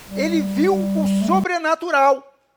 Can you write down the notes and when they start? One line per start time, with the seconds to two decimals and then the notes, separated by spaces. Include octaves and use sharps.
0.08 G3
0.68 G3
1.21 A3
1.28 G3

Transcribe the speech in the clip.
Ele viu o sobrenatural.